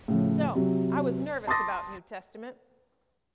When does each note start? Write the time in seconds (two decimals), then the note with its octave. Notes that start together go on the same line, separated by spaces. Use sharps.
0.08 A2 C#3 F3
0.55 C3 F#3
1.47 A5 C6 D6 D#6 A6 A#6